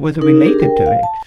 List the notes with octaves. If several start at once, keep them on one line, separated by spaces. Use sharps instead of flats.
D#4 A#4
D4 G4 G#4 A#4
A#4 G5
F5
A5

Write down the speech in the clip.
was related to it.